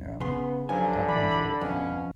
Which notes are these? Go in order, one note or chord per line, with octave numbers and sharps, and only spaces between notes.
C#3 B3 C6
G2 D3 F3 F#3 G#5
E3 D5 B5
F2 B2 C#4